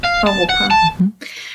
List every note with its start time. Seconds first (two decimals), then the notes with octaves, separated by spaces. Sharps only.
0.04 F5
0.26 A5
0.49 F#5
0.71 A5